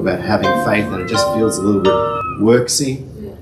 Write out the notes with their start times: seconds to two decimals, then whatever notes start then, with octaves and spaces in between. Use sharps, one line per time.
0.43 C5 F5 C6 G6
1.14 D5 G5 C6 F6
1.85 A#4 D5 A#5 D6